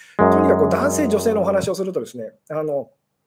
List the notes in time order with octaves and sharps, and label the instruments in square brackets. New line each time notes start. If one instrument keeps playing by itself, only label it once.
[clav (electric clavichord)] F#2 G#3